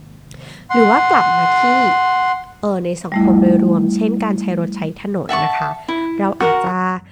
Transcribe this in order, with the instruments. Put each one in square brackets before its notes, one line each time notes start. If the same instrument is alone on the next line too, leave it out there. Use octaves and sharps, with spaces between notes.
[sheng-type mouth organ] F#5 C6
[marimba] G3 A3 E4
[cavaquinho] E5 F#5 A5 C#6
E4
F#4 A#4 F#5